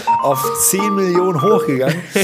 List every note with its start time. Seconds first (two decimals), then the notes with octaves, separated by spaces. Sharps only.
0.07 A#5
0.19 C6
0.32 D6
0.44 A#4 D#6
0.79 D#4 D6
1.15 D#4 D#6
1.39 D6
1.51 A#4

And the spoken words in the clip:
auf 10 Millionen hochgegangen.